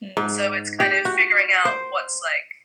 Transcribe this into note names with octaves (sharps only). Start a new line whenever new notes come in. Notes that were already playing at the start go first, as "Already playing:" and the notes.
G#2
G4
F#4
C5